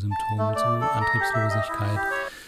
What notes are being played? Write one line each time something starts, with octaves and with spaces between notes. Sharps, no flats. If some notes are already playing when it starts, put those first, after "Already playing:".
A5
A3
D5
A4
A#5
G4
E5
D#5
E4
G4
C#5